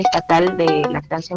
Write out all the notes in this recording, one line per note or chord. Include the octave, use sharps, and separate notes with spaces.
F#5
E4
F#4
G4
B3